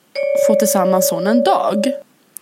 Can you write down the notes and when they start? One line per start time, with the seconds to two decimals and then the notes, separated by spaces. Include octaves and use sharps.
0.16 C#5 D5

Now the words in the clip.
får tillsammans sonen Dag